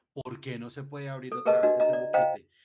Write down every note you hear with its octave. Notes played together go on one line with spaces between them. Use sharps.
A4
G4 G#4 A#4 B4 D#5 A5
D4 F#4 D#5
D#5 A#5
D5
C5 D#5 F5 G5 A#5